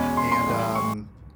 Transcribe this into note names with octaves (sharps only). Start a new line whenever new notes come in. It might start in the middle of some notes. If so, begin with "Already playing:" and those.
Already playing: E2 B2 G#3 C#4 B5
C6
C6
A2 E3 G3
C#6